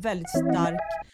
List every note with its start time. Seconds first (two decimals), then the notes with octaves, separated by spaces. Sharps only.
0.25 F#5
0.34 E3 C4 E4 C#5 E5
0.49 D#5 F#5
0.63 D#5 F#5
0.79 E5 G#5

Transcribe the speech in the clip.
väldigt stark